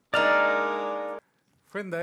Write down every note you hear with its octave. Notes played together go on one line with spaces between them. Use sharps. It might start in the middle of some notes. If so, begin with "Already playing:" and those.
G#3 A#3 D4 D#4 A#4 D5 F6